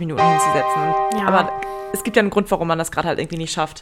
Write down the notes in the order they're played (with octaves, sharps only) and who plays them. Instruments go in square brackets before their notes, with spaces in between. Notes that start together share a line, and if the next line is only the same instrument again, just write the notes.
[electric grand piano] G4 D#5 G5 C6